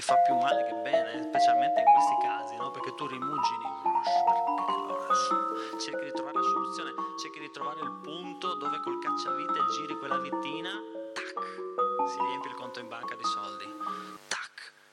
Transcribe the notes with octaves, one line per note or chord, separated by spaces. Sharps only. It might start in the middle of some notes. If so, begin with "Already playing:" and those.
C5 F5
E4
A4 D5
E4
A#4 E5
D#4
G4 F5
C#5
A#4 E5
G#5
D4 B5
C6
F#4
C#5
B4 C#6
F4 C6
G#4 C6
D6
F4 E6
D#6
B5
A4 A#5
C#4 G5
F4 A5
A#5
C#5 F5
F#5
A#4 A#5
D4 B5
C#6
G4 C6
C#5 C#6
C5 D#6
E4 E6
A4
E4
C5
E4
G4 D#6
D#6
E4 D6
A#4
E4 C#6
G4
E4
B4 C#6
D4 D6
F#4
D4
G#4 D#6
D4 E6
F4
D4 D#6
C5 E6
E4 E6
D#6
A4
E4
C5 D6
E4
A4
E4
C#5
F#4
A#4 D6
F#4
B4 D#6
C#4 A5
F#4 B5
C#4 C6
C5
E4
A4 C#6
E4 D#6
C5
D#4
D#6
G#4 D6